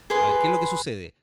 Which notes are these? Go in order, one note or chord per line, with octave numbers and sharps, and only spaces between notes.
G#4 B4 C6